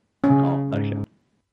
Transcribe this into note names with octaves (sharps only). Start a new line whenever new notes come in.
C#3 C#4
G#2